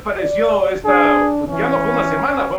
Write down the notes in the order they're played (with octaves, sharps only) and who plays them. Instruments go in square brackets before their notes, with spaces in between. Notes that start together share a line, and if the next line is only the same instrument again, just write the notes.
[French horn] D5
[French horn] D4 [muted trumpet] G#4
[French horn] E3 [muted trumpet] C#4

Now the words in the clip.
pareció esta? Pues ya no fue una semana, fue